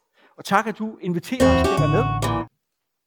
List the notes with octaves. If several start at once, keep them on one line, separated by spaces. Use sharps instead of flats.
D1 E2 C4 E4 F#4
C#4 F#4 G4
A1 D3 D4 F#4
A#2 E3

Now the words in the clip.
Og tak, at du inviterer os til at være med.